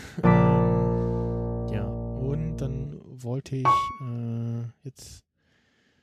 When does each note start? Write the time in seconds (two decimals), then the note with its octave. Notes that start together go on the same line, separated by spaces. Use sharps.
0.23 A#1 A5 D6 B6
3.65 C#6